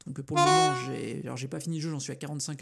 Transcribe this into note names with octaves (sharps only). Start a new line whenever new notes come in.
F4
F#4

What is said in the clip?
Donc pour le moment, j'ai alors j'ai pas fini le jeu, j'en suis à 45